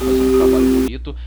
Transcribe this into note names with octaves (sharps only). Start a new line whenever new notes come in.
C4 G4
C4 G4
G4
C4 F4
C4 F4